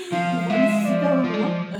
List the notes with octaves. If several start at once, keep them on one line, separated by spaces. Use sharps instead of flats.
F3 F5
G#3 E5
F3 D5
F3
G#3
F3